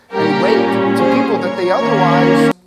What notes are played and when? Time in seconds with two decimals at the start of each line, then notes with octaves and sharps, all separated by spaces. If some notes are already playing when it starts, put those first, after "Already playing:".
0.13 A#2 G3 C#4 G4 A#4
0.96 G#4 C5
1.38 A#4 C#5
1.79 D#3 A#3 C#4